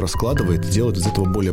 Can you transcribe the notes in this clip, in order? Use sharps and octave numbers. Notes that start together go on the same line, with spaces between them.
G2
E3
G#5
D#6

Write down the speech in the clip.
раскладывает, делает из этого более